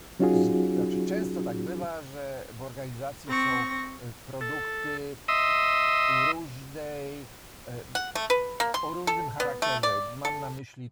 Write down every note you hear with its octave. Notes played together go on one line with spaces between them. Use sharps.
F#3 C#4 D#4 F4 F#4 G#4
C4 C#6 A#6
A4
D#5 E5 C6 D#6 E6
F#5
A3
B4
A#3
C6
A4
B3
A3
D5
A4